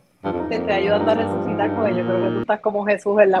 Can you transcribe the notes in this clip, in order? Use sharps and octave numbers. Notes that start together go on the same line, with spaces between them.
G2 F3
F2
D#4
F2
A#3
F3
G2 F3
D#4
G2 A#3
F3
G#2 F3
G#2 D#4
G2
A#3
A#2 F3
F3
D#4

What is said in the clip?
Te estoy ayudando a resucitar porque yo creo que tú estás como Jesús en la